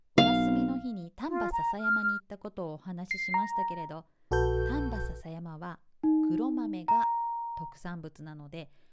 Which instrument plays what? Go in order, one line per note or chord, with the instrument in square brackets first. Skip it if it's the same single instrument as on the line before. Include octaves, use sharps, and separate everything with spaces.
[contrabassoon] B1 [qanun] F5
[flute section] F4
A#5
F6
[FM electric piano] C7
A#5
A#1 F#4 A4 B4 G6
[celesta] D#4
A#5